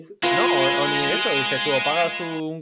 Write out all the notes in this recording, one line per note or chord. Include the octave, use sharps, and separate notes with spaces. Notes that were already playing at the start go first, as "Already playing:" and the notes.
G#3 F4 B4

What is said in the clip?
No, o, o ni eso. Dices tú, o pagas tú un